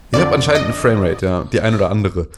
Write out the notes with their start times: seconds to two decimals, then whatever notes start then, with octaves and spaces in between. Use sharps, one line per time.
0.14 F2 D3 D5
0.55 D#5